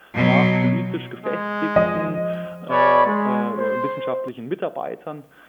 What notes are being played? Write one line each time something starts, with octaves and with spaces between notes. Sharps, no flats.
B2 F#3
G#3
F3 D#5
G#4 C#5 D5 B5
G#3
C5